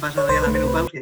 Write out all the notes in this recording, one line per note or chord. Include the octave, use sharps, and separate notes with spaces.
C#5
C2 C5
B4
A3
C5
C3 B4